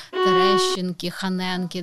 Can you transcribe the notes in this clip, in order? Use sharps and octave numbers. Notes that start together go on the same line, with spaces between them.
F#4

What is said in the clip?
Терещенки, Ханенки.